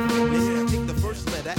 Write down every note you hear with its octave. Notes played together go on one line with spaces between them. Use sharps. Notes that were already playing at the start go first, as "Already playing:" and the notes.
Already playing: A#3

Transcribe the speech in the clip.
fitness. Take the first letter